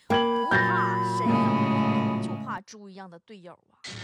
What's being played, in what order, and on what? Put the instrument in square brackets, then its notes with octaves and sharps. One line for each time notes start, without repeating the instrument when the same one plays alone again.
[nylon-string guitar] A#3 [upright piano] G5 G#6 F#7 [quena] B5
[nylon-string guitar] A#2 F#3 [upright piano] G6 A6 A#6
[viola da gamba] A2 C#3 G#3 [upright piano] A#3